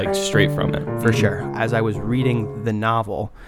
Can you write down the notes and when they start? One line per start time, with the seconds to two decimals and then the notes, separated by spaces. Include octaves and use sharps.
0.05 G3
0.33 D3
0.59 A3
0.87 A#2
1.14 C#3
1.41 C#2
1.67 C#3
1.94 D2
2.21 C#3